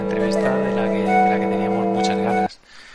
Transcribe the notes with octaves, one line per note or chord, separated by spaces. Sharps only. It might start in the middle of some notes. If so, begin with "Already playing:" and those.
Already playing: A2 E3 G3
D5
E5
D#5
D#5
E5
F#5
F5
F#5
F5
F#5
F#5